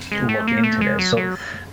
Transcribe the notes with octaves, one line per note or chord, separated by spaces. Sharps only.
G#3
A3
A#3
A3
G#3
F#3
F#3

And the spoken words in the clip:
look into this. So